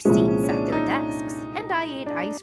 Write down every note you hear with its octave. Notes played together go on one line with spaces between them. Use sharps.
C2 A#2 F3 G#3 C#4
C#4
C#4
D4
D#4
D4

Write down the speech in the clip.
seats at their desks, and I ate ice